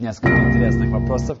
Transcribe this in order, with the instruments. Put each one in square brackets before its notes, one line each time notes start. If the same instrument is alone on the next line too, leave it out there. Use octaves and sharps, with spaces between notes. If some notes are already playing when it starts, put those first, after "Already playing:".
[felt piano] F#1 C2 F4 A#6 D7